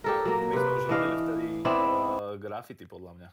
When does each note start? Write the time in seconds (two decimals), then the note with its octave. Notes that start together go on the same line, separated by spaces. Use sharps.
0.04 G4 A4 A#4
0.25 F#3 A#3
0.53 C3 B4
0.89 E3 D4 D#5 F5
1.65 B3 C4 D4 E4